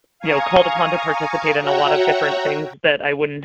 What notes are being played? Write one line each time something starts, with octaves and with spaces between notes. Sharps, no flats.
F5 G#5 A#5 C#6 D#6
F#4 C#5 E5 F#5 G5 A#5